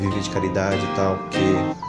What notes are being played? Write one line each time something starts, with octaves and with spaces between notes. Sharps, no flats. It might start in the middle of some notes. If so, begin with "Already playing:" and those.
Already playing: C4
F3 D#4 A#4
A#3 G4 C5
D#3 C4 D#4 C5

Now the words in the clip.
viver de caridade e tal, porque